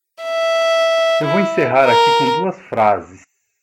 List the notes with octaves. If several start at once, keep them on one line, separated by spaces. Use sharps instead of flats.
E5
E4
A#4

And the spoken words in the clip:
Eu vou encerrar aqui com duas frases